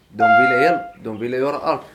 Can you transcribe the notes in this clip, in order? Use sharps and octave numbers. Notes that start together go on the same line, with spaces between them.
F5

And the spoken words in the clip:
De vil hjelpe, de vil gjøre alt.